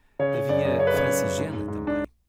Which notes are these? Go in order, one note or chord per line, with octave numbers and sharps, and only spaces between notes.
C#3 C#5
C#3
F#2 D5
F#2
C#3 C#5
B4
C#3 C#5
F#2
F#2
G#2
G#2
G#2
D4